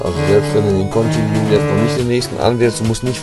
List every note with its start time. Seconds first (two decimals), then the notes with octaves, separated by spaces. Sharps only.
0.15 D3
1.03 D#3
1.46 D3